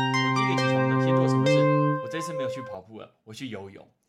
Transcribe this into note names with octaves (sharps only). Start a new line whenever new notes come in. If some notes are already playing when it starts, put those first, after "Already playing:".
Already playing: C3 G5 A#5
C6
D6
C5
D3 C5